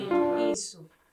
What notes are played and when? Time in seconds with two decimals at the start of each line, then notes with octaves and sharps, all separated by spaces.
0.10 D4 F4